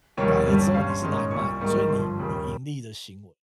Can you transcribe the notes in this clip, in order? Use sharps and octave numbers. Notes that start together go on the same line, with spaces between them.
F1 D#2 D#3 G3 A#3 C#5
G1 G2 G3 C#4
G2 G3 C#4 F5
C6
G#2 D#3 A#3 C#4
C2 A#2 G3 C#6
G#2 D#3 G3 A#3
G1 G2 F3 C6
D#2 C#3 G3 A#3